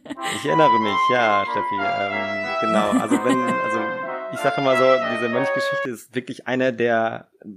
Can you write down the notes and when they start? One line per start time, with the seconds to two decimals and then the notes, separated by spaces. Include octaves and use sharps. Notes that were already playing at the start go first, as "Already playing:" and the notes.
0.16 C4 E4 G4
0.48 A#3 D#4 F#4 B5
0.81 A3 C#4 E4 G4 C6
1.13 A3 D4 F4 C6
1.45 A#3 D4 F4 B5
1.78 A#3 C#4 E4 G4 F5
2.09 A#3 C#4 F#4 E5
2.42 B3 E4 G4
2.74 A#3 D4 F4 D5
3.07 B3 D#4 F#4 C5
3.39 G#3 C#4 F4
3.71 G3 B3 D4 F4
4.03 C4 D#4 F#4 E5
4.36 A3 D4 F4 F5
4.68 A#3 C#4 F4 E5
5.01 A3 D4 G4 D#5
5.33 B3 D#4 G4 C#5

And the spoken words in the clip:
ich erinnere mich, ja, Steffi. Ähm, genau, also wenn, also ich sage mal so, diese Mönchgeschichte ist wirklich einer der